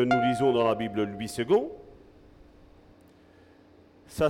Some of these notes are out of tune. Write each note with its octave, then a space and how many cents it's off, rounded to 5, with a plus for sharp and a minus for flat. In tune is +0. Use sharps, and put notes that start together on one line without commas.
F5 +10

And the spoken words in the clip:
nous lisons dans la Bible Louis II, ça